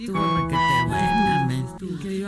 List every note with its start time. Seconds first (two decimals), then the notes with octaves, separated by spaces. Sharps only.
0.15 E3 C#6
0.53 E3 B5
0.92 F#3 G#5